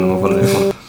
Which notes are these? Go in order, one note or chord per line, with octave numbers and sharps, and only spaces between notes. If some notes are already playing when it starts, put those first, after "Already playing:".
Already playing: F#3
G3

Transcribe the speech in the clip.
när man får den reaktionen.